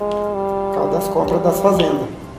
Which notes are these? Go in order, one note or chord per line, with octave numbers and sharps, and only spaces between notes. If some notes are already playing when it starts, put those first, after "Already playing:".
Already playing: G#3
G3
G3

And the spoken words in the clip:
Por causa das compras das fazendas.